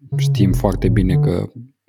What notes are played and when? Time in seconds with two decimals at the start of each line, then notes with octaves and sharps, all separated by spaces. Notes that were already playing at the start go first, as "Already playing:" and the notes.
0.12 C#3
0.36 B2
0.50 E1
0.83 A2
0.96 G1
1.10 D3